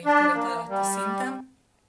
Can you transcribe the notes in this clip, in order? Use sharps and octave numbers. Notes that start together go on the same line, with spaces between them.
D4
A#3
G3